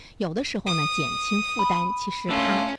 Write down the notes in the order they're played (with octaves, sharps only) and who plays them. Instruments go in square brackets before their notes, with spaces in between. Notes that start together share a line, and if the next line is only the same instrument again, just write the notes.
[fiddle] D#6
[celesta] B5
[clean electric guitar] A3 D4 F4 [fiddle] C#4